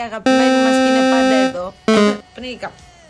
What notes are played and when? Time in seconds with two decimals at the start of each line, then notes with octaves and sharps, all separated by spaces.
0.26 C4
1.88 A3
1.97 G#3